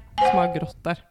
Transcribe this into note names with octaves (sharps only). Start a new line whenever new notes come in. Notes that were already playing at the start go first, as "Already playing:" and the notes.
C5 F#5 G#5